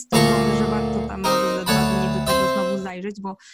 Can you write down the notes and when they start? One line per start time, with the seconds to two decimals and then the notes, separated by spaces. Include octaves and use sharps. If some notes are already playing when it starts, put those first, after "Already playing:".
0.12 D2 A#2 A4 F5 A#5 C#6
1.24 C4 D#4 A#4
1.66 D2 C#5 F#5 A5 B5
2.27 C4 C5 E5